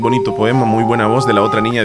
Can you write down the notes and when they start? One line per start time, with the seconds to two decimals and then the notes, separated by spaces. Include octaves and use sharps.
0.02 G4 A#5
0.28 G4 F5
0.53 C#5 G5
0.79 C#5 G#5
1.06 G4 D#6
1.32 G4 D#6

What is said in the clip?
bonito poema, muy buena voz de la otra niña.